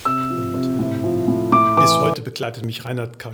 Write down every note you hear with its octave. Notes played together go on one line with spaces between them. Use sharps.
C3 E6
F3
C3
A2
F3
A2
A2 D6
E3 D6